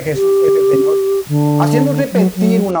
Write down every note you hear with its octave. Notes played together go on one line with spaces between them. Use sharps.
G4
D3
F#3
F#3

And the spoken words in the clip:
Jesús es el Señor. Haciendo repetir una